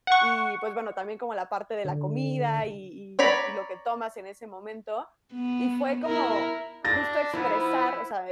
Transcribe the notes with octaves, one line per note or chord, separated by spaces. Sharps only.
F#5 C#6
D3
C#5 D5 A#5 B5
B3
E4 A#4
D4 A6 A#6
F3 B3 D#4 E4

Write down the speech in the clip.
Y pues bueno, también como la parte de la comida y, y- y lo que tomas en ese momento. Y fue como justo expresar, o sea,